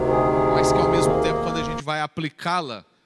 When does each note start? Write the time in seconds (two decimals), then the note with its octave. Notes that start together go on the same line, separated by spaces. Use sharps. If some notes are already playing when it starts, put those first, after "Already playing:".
Already playing: D2 C3 D#3
0.09 G#4
0.32 G#4
1.00 A#3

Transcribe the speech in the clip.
mas que ao mesmo tempo, quando a gente vai aplicá-la,